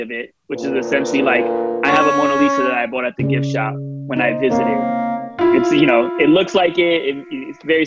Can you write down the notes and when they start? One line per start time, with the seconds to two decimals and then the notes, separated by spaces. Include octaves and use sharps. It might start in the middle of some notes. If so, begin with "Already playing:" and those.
0.52 D2 A#2 B4
1.86 C#4
3.19 C#3 D5
4.16 D#4 C5
4.50 A#3 C4 A#4 C#5
5.39 E4 F4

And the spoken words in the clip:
of it, which is essentially like I have a Mona Lisa that I bought at the gift shop when I visited. It's you know it looks like it, it it's very